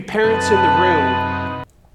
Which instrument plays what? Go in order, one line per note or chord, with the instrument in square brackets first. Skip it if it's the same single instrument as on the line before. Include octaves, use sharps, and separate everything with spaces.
[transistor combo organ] F#2 C3 D#4 [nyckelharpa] B4 [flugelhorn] A5